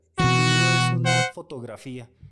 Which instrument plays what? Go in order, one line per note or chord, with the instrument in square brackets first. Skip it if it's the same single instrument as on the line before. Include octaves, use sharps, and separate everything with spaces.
[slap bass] B2 E3 [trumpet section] F#4
[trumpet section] C5 F#5